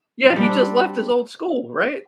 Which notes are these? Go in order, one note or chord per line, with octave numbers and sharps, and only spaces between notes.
D#4
F3
G3
D4
C4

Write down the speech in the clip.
Yeah, he just left his old school, right?